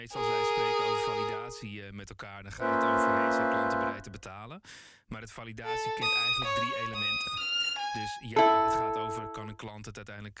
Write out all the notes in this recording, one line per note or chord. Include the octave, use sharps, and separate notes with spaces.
G#4 A#4
A#3 C#4 F4 B4 C5 E5
A4
D#6
C#5
D#6
F6
G#5
E4 A4